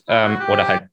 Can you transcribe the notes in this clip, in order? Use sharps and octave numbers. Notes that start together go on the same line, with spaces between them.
E4
F#4
G4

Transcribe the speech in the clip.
ähm, oder halt